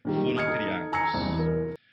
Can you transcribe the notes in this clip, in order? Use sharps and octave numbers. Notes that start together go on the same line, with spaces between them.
A#2 D#3 G3
D#5 D#6 F6 G#6 C#7
D#4 A4
G#5 A#5 E6 G#6 C#7
E1 C2
A#4